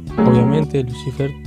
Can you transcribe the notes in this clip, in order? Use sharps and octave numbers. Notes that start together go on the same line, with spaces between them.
F#3 A3 C#4 G#4